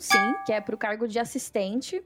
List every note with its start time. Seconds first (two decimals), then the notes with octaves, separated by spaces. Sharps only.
0.10 G5 D6 G#6 C#7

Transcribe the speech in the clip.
sim, que é pro cargo de assistente.